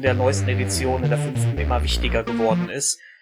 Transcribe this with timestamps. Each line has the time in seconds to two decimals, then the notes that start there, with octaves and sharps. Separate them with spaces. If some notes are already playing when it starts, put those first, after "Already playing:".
0.06 G2
0.75 E2
1.03 D3
1.35 A#2
1.57 D2
1.89 A#1
2.27 A#3
2.50 F3